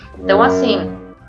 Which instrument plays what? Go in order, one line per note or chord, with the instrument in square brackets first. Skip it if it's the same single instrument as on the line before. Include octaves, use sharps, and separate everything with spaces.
[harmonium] F#2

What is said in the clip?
Então, assim,